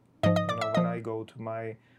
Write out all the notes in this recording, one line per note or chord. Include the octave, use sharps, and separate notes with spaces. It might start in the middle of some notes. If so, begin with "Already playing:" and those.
G#2 F3 D#5 D#6
D#5 D#6
D5 D6
E5 E6
F3 D#5 D#6